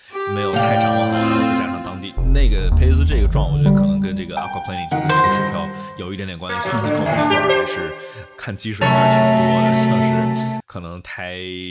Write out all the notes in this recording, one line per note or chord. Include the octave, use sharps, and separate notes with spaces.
G4
A2 D5 F5 G5
C4 F4
F1
F1
D#2
A1
D3
G3
G5
D#3 F#5
C5
G2 A#6
A#3
F#3
D3
D#2
D4
G4
C5
F#2 C3 A3 C#5 A5 A6 F7